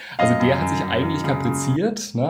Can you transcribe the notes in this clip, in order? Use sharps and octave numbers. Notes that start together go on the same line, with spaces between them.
F#2 D#5 F5
F#2
F#2
F#2
F#2
C#3
C#3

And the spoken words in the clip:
Also der hat sich eigentlich kapriziert, ne?